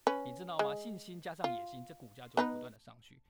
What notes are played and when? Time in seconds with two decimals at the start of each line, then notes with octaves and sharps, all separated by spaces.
0.07 C#4 B4
0.59 G#3
1.44 F4
2.37 B3 D#4 B4